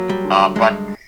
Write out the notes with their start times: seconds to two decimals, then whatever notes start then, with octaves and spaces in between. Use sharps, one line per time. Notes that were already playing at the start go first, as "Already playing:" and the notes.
Already playing: F#3 A#3
0.09 G3
0.25 D3
0.56 G2 G#3